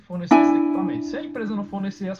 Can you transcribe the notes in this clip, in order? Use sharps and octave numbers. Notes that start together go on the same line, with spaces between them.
D4 E4 G#5